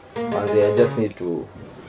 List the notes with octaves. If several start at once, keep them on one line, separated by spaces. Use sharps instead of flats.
A#3
G#3
G#3
G#3
C#3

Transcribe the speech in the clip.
manze, I just need to